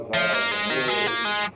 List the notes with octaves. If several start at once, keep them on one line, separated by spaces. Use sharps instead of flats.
F3
A#3
G#3
D#3
G#3
A#3
G#3